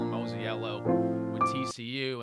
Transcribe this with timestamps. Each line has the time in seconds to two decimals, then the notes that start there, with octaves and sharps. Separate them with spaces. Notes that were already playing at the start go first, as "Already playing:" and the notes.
Already playing: A#2 F3 A#3 D4
0.85 A2 F3 C4 F4
1.41 D6